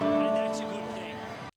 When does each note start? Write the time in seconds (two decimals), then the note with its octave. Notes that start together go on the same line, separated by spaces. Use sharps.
0.01 A3 D4